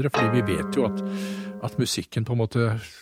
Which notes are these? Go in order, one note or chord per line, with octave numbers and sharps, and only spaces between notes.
G#2 G3 A3 G#4 C5 D#5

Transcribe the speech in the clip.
Fordi vi vet jo at, at, musikken på en måte